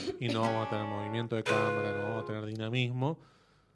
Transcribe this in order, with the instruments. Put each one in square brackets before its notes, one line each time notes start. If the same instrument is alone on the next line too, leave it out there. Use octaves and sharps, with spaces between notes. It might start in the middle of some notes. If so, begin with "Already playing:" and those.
[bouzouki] G3 C#4 D4
[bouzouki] C#3 F4 [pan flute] B4